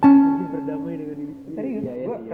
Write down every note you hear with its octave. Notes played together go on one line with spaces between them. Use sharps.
C#4 A5